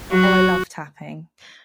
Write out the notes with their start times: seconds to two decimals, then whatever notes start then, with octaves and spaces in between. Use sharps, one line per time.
0.11 F#3 F#4